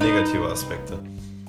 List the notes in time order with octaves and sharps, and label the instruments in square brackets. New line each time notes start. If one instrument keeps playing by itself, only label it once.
[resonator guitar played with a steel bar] D#4 B4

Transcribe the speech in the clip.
negative Aspekte.